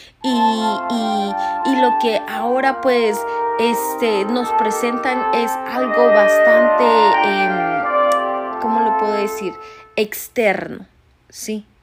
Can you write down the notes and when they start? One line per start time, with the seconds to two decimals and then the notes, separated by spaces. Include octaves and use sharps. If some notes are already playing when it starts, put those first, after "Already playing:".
0.23 A3 C4 F4 A5
0.58 F5
0.92 G3 D4 F4 G5
1.27 A5
1.61 A3 D4 G4 A5
1.95 G5
2.30 A#3 F4 G5
2.65 F5
2.99 A3 D#4 G4 A#4
3.69 C4 D#4 G4
4.03 A4
4.37 A#3 D#4 G4 A4
4.72 G4
5.06 C4 G4 A4
5.75 A3 D4 G4 D#5
6.45 A3 D4 F4
6.79 A#5
7.13 A3 D4 G4 G5
7.48 F5
7.82 A3 C4 F4 D5
8.17 G4
8.51 A3 C4 F4 A4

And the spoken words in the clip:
y, y, y lo que ahora pues este, nos presentan es algo bastante, eh, ¿cómo le puedo decir? Externo, sí,